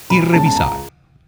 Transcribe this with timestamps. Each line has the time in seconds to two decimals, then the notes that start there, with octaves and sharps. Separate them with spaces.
0.10 E1 B5
0.33 E2 B2 G#3 C#4 A5
0.46 A5
0.55 C#2 A#5